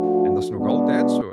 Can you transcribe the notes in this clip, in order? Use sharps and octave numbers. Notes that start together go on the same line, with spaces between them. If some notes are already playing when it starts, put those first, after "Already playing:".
Already playing: F3 A3 D4 F#4
B2 G#3 B3 D4